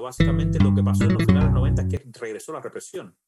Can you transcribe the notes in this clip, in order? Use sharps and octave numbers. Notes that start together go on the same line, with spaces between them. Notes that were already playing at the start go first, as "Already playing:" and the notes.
G1 E3
G2
A2 G3
F#3
E3
F#2 F#3
B1